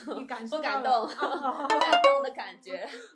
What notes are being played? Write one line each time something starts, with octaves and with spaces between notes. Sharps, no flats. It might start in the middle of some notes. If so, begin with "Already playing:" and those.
A4
B5
F5
C#5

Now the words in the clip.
你感受不敢动了不敢动的感觉。